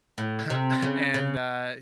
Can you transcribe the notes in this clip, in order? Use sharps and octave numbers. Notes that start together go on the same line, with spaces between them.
A2
C3
C#3
C#3